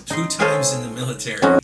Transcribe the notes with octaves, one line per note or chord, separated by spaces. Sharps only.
D#4 C6
A4 C5 C#5 D#5 F5 G#5
F2 C#4 D#4 F#4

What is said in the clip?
two times in the military.